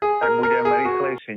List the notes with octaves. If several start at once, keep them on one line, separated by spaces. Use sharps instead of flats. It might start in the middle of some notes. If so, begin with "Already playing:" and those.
G#4
A#4
A#4
G#4
F#4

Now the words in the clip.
tak budem rýchlejší.